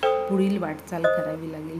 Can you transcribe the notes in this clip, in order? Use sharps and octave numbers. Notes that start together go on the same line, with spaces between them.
A4 C5 G5 D#6
C5 D#5 D#6